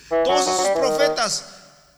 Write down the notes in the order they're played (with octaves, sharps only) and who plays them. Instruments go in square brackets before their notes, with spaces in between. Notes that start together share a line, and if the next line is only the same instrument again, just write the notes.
[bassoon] E3
F#3
F#3
F#3
G3
E3
D#3
D#3